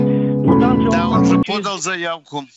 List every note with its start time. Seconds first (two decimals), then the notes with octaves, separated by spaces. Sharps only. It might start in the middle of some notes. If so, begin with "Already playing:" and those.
Already playing: C#3 G#3 B3
0.47 E2 B2 A3 C#4 B5
1.13 B2 F#3 A3 C#4 C#6